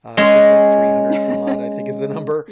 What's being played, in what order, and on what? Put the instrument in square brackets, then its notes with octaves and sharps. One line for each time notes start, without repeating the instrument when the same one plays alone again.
[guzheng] G#3 C#4 G#4